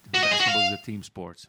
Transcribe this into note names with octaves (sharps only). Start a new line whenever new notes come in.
F#4
D#5
G#4
F#4
F5